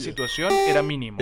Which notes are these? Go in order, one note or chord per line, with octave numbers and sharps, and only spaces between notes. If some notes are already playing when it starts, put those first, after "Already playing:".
A#6
G4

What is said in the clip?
situación era mínimo.